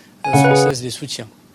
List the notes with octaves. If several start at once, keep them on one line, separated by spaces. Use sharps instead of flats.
G#5
C#3 F#5
B4
G#4